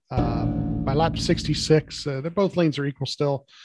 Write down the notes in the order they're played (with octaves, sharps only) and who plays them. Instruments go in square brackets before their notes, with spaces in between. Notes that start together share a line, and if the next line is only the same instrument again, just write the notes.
[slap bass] D#1 A1 D4